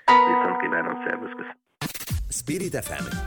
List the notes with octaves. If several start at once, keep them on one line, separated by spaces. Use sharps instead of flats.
B3 A#4 B5 F#6